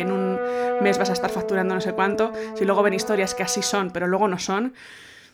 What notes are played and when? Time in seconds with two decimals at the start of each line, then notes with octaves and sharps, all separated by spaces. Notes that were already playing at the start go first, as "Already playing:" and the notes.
Already playing: B3
1.23 A3
2.99 B3